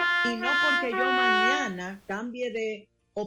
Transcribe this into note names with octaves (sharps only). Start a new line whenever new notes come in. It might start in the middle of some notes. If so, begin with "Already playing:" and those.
Already playing: F4
F4
F#4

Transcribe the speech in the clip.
y no porque yo mañana cambie de